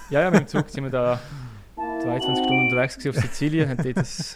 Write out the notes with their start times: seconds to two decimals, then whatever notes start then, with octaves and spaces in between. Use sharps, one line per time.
1.78 A#3 E4 A5
2.20 C4 D#4 F#4 F#7
2.51 D7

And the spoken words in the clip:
Wir, ja, ja, mit dem Zug sind wir da 22 Stunden unterwegs auf Sizilien, haben dort ein